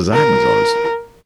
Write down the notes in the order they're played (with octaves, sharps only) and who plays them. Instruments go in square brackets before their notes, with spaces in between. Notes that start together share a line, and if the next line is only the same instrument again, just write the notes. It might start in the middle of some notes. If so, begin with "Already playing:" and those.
[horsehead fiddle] A#4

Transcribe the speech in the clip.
sagen sollst.